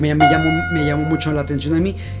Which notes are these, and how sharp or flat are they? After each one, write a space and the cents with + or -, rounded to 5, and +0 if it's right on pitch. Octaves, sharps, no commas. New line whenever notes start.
F5 +40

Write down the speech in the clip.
me, me, llamó, me llamó mucho la atención a mí.